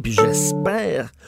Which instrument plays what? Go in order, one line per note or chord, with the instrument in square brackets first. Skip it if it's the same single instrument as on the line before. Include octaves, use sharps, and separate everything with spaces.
[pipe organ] D3 F#3 D4 [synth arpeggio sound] A4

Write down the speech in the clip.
puis j'espère